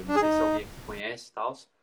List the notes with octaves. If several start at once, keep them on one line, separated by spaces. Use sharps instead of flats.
D4
G#4
D#4